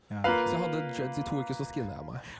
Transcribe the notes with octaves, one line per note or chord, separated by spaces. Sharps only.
A#3 F4 B4 F5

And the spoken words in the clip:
Ja, Så jeg hadde dreads i to uker, så skinna jeg meg.